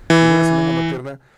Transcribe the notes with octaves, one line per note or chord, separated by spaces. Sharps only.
E3